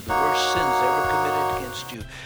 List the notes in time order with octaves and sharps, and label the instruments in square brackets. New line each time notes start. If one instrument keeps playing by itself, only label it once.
[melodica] A#3 D#4 F#4 C#5